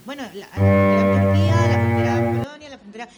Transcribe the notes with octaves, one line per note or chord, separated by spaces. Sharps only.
G2
A#2